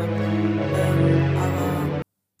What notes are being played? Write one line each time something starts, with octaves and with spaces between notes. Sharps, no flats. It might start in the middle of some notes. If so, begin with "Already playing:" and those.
Already playing: G#2 E3
C#5
F#2 C#3 E3 C#5
E5
E2 D3 D5